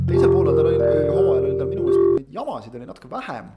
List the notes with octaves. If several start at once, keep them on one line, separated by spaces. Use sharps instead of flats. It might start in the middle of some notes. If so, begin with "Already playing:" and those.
Already playing: F2 C3 F3
F4
G4
A#4
D5
G4
F4
G4
F4